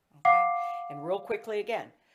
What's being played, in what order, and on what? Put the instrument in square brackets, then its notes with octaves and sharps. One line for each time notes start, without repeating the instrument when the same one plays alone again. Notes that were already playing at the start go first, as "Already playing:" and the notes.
[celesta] F5 F#5 D6 C7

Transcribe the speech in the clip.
Okay? And real quickly again,